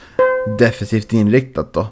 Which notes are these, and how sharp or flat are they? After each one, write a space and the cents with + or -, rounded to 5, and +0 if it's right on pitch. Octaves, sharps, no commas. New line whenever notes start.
C5 -30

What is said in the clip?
defensivt inriktat då.